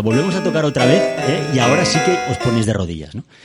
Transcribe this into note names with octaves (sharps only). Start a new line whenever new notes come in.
D4 G#4
C3 D#4 B4 D5 G5 C#6
D3 G#4
G#2 A#3 C4 G#5 B5 D#6
F#4 B4 F5 G#5
F4 D5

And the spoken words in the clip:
volvemos a tocar otra vez, ¿eh? y ahora sí que os ponéis de rodillas, ¿no?